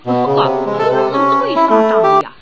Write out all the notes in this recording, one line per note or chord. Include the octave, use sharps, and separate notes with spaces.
B2
C#3
C3
G#3
A4
C3
C#4
E4
A3
G4